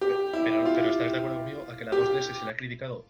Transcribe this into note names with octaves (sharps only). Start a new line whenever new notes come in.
G4
E4
F4
G4